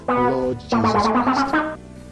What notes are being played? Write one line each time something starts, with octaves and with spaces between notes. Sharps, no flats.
B3
A#3
A3
G#3
A3
B3
C4
C#4
D#4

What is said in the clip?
Lord Jesus Christ.